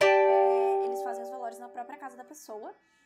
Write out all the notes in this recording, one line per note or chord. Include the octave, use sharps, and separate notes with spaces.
G4 D5 G5 A5